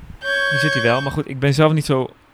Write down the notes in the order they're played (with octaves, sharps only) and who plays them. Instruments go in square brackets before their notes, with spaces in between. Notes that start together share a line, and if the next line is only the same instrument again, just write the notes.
[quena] C#5 [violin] C#6 G6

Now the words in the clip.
Hier zit hij wel, maar goed, ik ben zelf niet zo